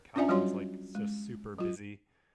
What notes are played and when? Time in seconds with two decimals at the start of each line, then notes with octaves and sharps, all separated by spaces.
0.16 C#4 D4 F4 D5 E5 G#5
0.28 F#3 G3 F4 F#4 C#5 C6
0.95 G#3
1.58 F#3 F4